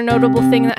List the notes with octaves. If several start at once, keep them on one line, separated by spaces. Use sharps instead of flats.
C3
C3